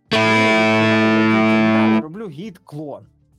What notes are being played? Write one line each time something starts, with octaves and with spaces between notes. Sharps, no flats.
A3 E4